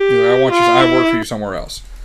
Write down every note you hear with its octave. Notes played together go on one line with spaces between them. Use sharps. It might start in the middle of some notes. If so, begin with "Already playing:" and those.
Already playing: G4
F4
E4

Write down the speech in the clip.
He's like, I want you. I have work for you somewhere else.